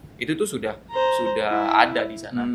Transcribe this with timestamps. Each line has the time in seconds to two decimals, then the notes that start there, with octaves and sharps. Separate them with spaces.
0.91 C5 A#5
1.48 E4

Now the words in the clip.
itu tuh sudah sudah ada di sana Hmm.